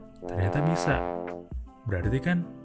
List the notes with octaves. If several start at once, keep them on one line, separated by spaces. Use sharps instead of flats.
F2